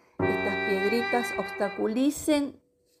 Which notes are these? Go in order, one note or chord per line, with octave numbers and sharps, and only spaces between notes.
F#2 G4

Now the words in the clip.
estas piedritas obstaculicen